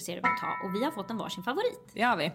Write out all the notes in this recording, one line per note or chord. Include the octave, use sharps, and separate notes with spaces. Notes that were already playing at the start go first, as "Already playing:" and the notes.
B5 E6 A6 A#6 C7 C#7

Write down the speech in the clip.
Serum ett tag och vi har fått en varsin favorit. Det har vi.